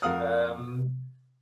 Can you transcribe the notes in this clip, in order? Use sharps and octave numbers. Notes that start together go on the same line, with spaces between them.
F2 A#4 F5 F#5 D#6 F6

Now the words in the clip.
ähm,